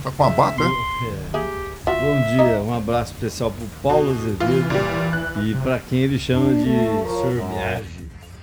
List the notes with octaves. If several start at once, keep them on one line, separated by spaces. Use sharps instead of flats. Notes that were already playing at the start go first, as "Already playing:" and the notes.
G#3 E5
C6
A#3 G4 G#4 E5
F4 F#4 E5
A#3 D#4 E4
B2
E3 F4
A#2 G3
F#6
C3
D4
A3
F3 F4 A#4 C#5
F#2